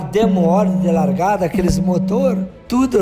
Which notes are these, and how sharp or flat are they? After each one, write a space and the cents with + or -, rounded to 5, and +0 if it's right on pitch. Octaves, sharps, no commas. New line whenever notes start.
F#3 +10
F#3 +35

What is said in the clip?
demos ordem de largada, aqueles motor, tudo